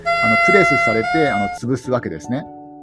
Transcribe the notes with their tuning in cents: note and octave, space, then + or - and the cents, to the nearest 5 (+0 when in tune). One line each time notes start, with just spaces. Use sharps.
F5 -35
F5 +35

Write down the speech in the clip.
あのプレスされてあの潰すわけですね。